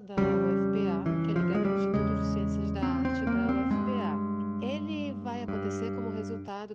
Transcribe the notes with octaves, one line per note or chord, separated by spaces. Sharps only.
F2 C#3 G3
E3
F3
G#3
G3
E2 C#3 G#3
C4
C4
A#3
C4
G2 G#3
G2